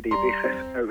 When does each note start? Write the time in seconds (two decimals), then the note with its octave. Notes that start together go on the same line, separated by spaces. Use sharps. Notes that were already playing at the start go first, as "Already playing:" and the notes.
0.11 G3 A#5 C6
0.44 C4